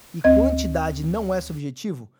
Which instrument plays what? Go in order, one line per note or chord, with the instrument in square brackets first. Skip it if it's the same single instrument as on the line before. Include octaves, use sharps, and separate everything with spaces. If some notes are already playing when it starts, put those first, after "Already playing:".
[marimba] D2 C4 D#5 G#6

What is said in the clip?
E quantidade não é subjetivo?